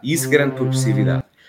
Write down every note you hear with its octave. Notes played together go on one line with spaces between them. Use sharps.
C3
C3